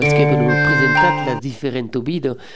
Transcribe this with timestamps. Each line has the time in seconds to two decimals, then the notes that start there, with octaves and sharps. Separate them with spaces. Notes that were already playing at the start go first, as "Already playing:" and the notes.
0.02 D3 C#7 D7
0.49 C5
0.95 G5 A#5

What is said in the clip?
Est-ce que vous nous présentat la différente obido